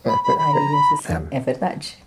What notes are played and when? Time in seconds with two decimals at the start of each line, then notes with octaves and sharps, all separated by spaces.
0.09 B5
0.23 B5
0.38 B5
0.53 A#5
0.73 B5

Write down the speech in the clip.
Aí eu falei assim, é verdade.